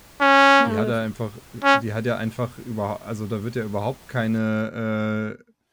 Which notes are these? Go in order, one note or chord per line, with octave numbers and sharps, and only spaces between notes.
C#4
C#4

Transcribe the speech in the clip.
Die ja, hat er einfach, die hat ja einfach überhaupt, also da wird ja überhaupt keine, äh,